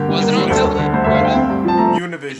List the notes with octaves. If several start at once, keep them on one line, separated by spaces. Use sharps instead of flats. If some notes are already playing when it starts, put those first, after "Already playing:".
Already playing: G2 D3 A#3 G4
G3
A#3
G2
D2 A4
D2
D3
A3 C5
D2 E5
F5
D2 G5
C4
G2
F3 A5
A3 A#5